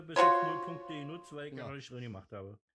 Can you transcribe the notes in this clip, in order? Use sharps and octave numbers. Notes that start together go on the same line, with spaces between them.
F4 F#4 C5 C#5